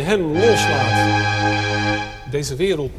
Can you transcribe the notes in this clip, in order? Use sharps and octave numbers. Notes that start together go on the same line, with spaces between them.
G#2 G5 G#5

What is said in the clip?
hem loslaat, deze wereld